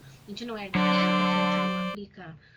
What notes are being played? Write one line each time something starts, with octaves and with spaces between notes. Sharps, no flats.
D3 F#3 C5 D5